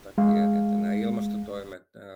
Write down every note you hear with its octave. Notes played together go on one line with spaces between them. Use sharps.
G#3 F5